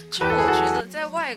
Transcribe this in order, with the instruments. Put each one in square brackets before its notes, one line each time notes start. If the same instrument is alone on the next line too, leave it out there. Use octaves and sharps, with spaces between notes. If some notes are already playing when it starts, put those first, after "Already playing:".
[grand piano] E2 B4
A4
G#4
E2 F#4 A4